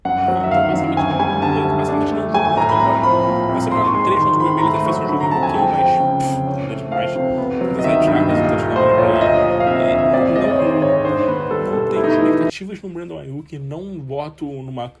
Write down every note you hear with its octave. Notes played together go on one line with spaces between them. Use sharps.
F#2 F#5
F#3
E5
D#3 F5
F#2
D2 G#5
G3 G#5
D3 A5
D2
D4
A3
F#3 G#5
G#5
A2 A#5
B5
C2 A#5
F3 B5
A#2
C2
G#2 C6
C#6
G#3 C6
D#3 C6
G#2 B5
A#5
A3 B5
F#3 C#6
D3 B5
A#5
F2 A5
G#5
G#3 G5
F3 G5
C#3
F2
C#4
A3
F3 F5
C3
B3
F#3
D#5
D#3 E5
G2
A#2 D#5
A3
F3 C5
A#2 C#5
E5
D2 D#5
F3
F5
C3 E5
D2 E5
C4 D5
G#3 D#5
D5
C#5
D#3 C5
G#2 C#5
D4 C5
B3 B4
G3 A4
B2 A4
A3 E4
D#4
E4
E3